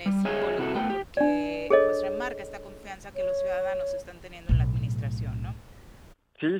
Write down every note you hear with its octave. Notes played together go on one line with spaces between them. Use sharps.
G3
G#4 C#5 D#5 E5 G#5 A#5
C3 E4 F#4 G#4 A4
A3 B3 G5
G4
D4 D5
G#4 A4 C#5 D#5
C#5
B1 A2